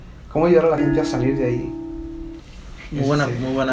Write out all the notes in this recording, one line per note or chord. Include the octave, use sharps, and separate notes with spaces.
D4 E4